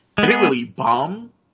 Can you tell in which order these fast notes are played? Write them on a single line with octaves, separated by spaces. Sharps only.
G#3 B3 G#4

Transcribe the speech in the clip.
it didn't really bomb